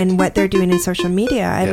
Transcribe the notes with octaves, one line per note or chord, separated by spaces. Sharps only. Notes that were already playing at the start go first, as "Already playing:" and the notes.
D4
D#4
F4
F4
F4
B4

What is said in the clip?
and what they're doing in social media I Yeah.